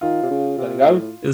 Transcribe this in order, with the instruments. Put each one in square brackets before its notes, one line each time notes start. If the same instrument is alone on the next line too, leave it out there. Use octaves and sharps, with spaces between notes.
[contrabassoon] D#3 [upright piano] F4
[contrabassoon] C3
C#3
C3
A2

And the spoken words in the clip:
Tá ligado? eu